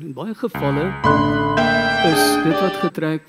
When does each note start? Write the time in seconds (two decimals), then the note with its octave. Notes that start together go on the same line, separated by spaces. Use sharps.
0.54 C#2
1.04 A1 D3 B5 C6 F#6
1.57 A#3 E5 G5 G6
2.12 D4 G#4
2.51 G4 D5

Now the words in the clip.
in baie gevalle is dit wat getrek